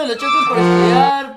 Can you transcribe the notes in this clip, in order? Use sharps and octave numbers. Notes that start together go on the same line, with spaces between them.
D6 E6
F3 A#4 F#5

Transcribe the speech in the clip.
de los choclos por estudiar.